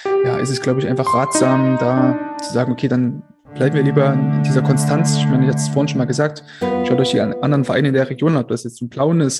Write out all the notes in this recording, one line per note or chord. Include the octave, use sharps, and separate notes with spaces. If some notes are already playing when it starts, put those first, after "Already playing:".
G4
C6
D#4
D4
D3 A3
B3 F4 B4